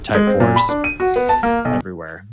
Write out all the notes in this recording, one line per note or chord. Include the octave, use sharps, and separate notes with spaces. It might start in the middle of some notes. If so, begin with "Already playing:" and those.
G#3
C4
A#2
B5
D4
D#7
F#4
B3
A5
A#3
B1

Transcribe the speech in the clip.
Type Fours everywhere.